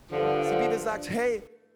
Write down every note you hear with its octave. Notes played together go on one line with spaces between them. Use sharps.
G2 D3 F3